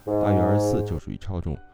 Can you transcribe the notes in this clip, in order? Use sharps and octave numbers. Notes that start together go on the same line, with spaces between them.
G#2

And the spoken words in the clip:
大于二十四就属于超重；